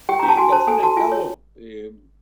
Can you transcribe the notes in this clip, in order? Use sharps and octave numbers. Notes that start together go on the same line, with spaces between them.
G4 G5
D4 A#5
A5
F#4 G#5
C5 A5
A4 G#5
F#4 A5
F4 G#5
C#5